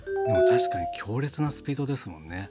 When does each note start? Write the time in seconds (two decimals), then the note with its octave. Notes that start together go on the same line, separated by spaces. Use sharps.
0.07 G4
0.16 G5
0.25 E5
0.35 F#4
0.44 F5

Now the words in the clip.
でも確かに強烈なスピードですもんね。